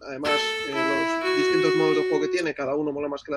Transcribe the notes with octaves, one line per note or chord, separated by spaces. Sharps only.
A4
E4
F#4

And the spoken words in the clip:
Además, eh, los distintos modos de juego que tiene, cada uno mola más que el